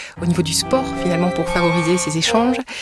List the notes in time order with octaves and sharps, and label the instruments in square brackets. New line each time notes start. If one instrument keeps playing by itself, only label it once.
[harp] B1 F#2 E3
[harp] C#4 [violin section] E4 B4 [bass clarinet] G4
[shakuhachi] C5 [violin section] E5 B6
[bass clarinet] F3 [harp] F#5 G#5 [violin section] A5 C#6 D6
[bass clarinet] E2 [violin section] A#3 C5 G5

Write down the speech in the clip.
au niveau du sport finalement pour favoriser ces échanges.